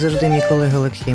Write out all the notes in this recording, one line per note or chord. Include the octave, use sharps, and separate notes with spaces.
C#5
F5
G5
D5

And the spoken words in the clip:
завжди, мій колега Олексій